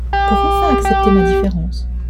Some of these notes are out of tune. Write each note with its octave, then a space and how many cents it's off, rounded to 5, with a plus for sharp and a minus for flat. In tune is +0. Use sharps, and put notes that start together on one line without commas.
G4 +20
G4 -10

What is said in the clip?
pour enfin accepter ma différence,